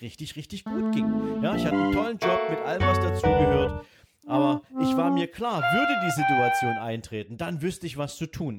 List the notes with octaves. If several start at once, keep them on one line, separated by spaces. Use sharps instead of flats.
A3
G#1
A#1 E5
G2 F5 B5 C6
A3 A#3 F#4
F#2 B3 F#4 A4 C#5
F1 D2 G3 D4 A#4 B4 F#5
D4
C4
C#4
F5
G5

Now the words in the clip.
richtig, richtig gut ging. Ja, ich hatte einen tollen Job mit allem, was dazugehört. Aber ich war mir klar, würde die Situation eintreten, dann wüsste ich, was zu tun